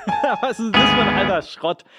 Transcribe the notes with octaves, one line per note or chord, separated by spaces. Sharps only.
G#5 A5
G#1 D2 B3 G#4